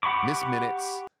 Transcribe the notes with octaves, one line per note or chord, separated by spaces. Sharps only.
G4 F#5 B5 C#6 D6